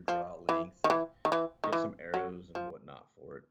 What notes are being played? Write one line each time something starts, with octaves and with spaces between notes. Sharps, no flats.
F3
E3
D#3
E3
D#3
E3
D#3
E3
F#3
F3